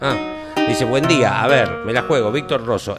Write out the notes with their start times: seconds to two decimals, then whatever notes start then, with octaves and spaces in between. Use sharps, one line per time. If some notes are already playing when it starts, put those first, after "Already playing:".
Already playing: F#3
0.10 D#4
0.56 D#4 G4
1.03 C3
1.49 A#3
1.96 F#3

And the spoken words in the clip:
Ah, dice, buen día, a ver, me la juego, Víctor Rosso.